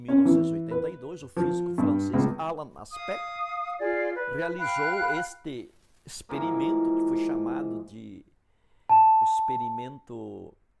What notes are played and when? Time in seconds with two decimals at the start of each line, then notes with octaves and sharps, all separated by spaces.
0.08 C#4
0.25 E3
0.71 B4
1.37 F3
1.78 G2
2.13 C#2
2.91 F5 D#6
3.80 F4 G#4 D5
4.15 B4
4.58 F5 G5 B5 F#6
6.29 G#2 E3 F3 A#3
8.89 A5